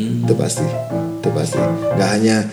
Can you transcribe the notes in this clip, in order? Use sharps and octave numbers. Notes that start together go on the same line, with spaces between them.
A#2
A#2 C5
E5
A2 E3 D5
A#2
C5
A2 E3 D5
D5
A#2 C5